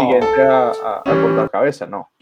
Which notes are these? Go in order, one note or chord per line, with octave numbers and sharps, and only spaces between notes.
A4 A5
E3 G3 C#4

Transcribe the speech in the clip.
siguiente a, a, a, cortar cabeza, no.